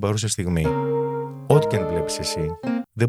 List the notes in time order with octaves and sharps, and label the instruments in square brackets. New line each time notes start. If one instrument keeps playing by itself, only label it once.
[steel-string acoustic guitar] C#3 C4 [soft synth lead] A#4
[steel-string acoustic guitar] F2 G#2 [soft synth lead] A#4
[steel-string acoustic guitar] G#3 D4 [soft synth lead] A4
[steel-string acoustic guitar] A#3 C4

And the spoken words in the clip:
παρούσα στιγμή. Ό,τι και αν βλέπεις εσύ, δεν